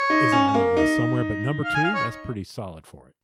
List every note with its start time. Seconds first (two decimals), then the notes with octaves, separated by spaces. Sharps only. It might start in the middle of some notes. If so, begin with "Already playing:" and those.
Already playing: C#5
0.10 D#4
0.32 C#4
0.48 C#4
0.54 A#3
0.77 D#4
1.65 F5
1.75 G#5
1.84 F5
1.94 C#5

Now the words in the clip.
isn't on the list somewhere. But number two, that's pretty solid for it.